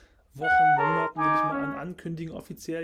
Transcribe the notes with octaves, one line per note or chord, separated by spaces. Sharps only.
F#5
G#4 A#4 C#5 A5 A#5 C6
D#4 G#5 D6
C#4